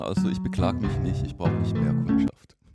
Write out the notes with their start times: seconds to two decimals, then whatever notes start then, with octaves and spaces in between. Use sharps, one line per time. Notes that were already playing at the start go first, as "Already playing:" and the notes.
0.17 F#3
0.58 F2 B2 B3
0.83 D1 G1 C2 G2
1.45 F2 G#2 B2 E3
1.75 C3 E3 A3
2.08 D1 A3 C#4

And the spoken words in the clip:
Also ich beklag mich nicht, ich brauche nicht mehr Kundschaft.